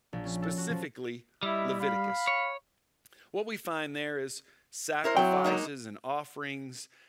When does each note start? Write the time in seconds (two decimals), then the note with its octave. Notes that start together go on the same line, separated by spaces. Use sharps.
0.13 A#1
0.25 C#4
0.42 A4
0.58 F#4
0.70 F3
1.43 G3 E4 D#5 E5
1.80 F5 B5
2.27 C#5
5.04 E4 A#4 C5
5.17 F#3 C4 E4 G5
5.44 G#3 A#3 D#4